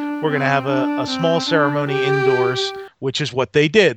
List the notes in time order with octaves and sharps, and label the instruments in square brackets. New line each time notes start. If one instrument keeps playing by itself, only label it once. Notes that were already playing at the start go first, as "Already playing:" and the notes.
Already playing: [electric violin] D4
C4
D4
C4
D4
G4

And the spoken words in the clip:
We're going to have a, a small ceremony indoors, which is what they did.